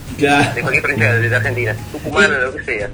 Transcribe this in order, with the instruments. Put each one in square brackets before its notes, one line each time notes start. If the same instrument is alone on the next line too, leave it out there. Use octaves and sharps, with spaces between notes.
[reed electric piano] A2